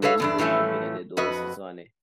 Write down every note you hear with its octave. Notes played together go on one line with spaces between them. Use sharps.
F#4 A4 B4 C#5 F5
E2 G2 D4
A2 E3 F3 A3 C#4
F2 F#4 B4 D#5